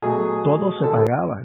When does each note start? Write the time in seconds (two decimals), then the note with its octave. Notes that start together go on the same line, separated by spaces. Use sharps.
0.02 B2 F#3 A3 G#4
0.83 D3 G3 A#3 A4